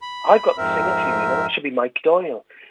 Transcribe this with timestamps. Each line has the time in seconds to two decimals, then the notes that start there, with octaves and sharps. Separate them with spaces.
0.02 B5
0.58 F2 G#2 C4 A#4 E5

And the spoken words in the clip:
I've got the singer for you, you know, it should be Mike Doyle.